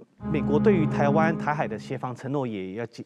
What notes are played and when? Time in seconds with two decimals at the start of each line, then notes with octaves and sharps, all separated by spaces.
0.20 D2 C3 G#3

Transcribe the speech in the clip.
美国对于台湾台海的协防承诺也要